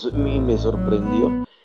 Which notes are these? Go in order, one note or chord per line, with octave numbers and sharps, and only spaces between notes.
A1
F#3
B3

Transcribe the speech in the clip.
me, y me sorprendió